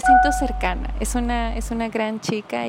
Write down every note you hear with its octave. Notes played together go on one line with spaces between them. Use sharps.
G1 F#5 F#6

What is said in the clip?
siento cercana. Es una, es una gran chica